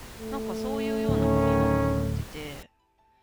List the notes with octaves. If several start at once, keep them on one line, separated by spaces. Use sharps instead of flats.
A3
D1 D#3 C#4